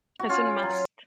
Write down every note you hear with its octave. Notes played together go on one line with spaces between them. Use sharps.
F#4
C#4 F4
C#4
F#3